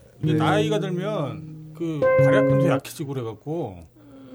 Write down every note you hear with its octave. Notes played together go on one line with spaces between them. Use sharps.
D#3
C5
C#3
C#3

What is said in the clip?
이게 네. 나이가 들면 그 괄약근도 약해지고 그래갖고.